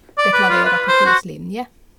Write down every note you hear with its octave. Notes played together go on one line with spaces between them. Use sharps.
D5
B4
F4
B4
C5
F#4